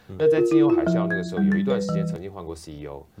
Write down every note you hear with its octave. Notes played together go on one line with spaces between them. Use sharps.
A#4
F4
E4
F4
F3
G#6
G3
A6
B4
E3